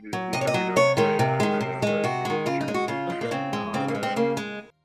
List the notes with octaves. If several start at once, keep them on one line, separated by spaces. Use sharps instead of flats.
F#3
C3 D#5
C#5
D#5
F#3
C3 C#5
D#3 G#3 A#4
C3
D#3 G#3
C3
D#3 G#3
C3 F#4
D#3 G#3
C#3 F4
D#4
G#3
F#4
C#3 F4
G#3
A#3
C#3 C4
G#3
C#3 C4
A#3
G#3
C4
C#3 A#3
G#3